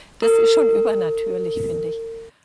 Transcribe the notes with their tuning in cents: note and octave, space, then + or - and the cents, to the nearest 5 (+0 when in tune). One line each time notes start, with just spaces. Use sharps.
A#4 -45